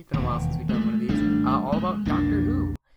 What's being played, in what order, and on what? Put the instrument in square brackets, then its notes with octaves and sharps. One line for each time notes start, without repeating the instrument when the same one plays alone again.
[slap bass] E1 D#2
G#3 A3
G#1 G3 A3 D4
G#3
B1 F2 A#3 D4